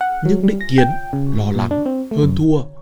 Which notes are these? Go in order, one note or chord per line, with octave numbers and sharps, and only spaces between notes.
F#5
F#3
G3
A#6
G5
C#3
G#2
A#2
D4
C4
A3
F#2